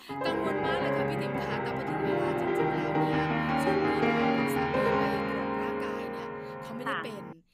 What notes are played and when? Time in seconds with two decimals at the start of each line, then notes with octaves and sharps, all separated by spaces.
0.09 C#3 G#4
0.21 C5
0.27 C#2
0.34 A#4
0.44 G3 G4
0.57 G#4
0.63 C#2
0.68 C5
0.81 C#3 C#5
0.98 C#2
1.16 G3
1.34 C#2
1.52 C3 A#4
1.70 C2
1.87 D#3 G#4
2.00 G4
2.05 G3
2.12 F4
2.23 C3
2.35 F4
2.42 C2
2.47 G4
2.59 D#3 A#4
2.77 G3
2.95 D#3 A#4
3.13 D#2
3.30 A#3
3.49 C#4
3.66 D#3 G4
3.84 D#2 G#4
4.02 A#3 A#4
4.20 C#4
4.38 C#3
4.56 D#2
4.74 G#3 C5
4.86 A#4
4.92 C#4